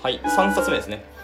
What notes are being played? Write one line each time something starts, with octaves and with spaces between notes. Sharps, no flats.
D4 D#4 B4 G#5
A#4 C5